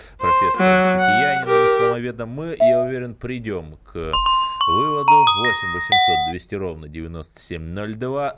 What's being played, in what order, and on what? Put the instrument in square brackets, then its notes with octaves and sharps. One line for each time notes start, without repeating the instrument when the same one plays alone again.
[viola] C5
F#3
F#5
G4 A#4
[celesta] E5
[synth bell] C6
C6
C#6
A#5
D#6
A#6
F#5